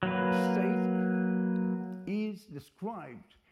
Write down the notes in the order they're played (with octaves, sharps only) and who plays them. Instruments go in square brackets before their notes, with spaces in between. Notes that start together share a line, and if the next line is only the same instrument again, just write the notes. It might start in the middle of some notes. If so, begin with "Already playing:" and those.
[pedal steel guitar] F#3 A#3 B4